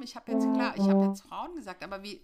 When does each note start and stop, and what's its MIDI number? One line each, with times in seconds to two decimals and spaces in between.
0.29 0.66 57
0.29 0.66 60
0.77 1.09 55